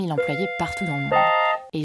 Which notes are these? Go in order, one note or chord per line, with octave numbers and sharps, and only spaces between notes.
B4 F5
C5 D#5 F5 G5 A5 A#5